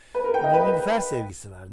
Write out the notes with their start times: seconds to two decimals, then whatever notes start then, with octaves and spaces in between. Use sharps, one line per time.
0.14 B4
0.24 A#4
0.34 G5
0.44 D#5
0.54 B4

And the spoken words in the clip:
Nilüfer sevgisi var.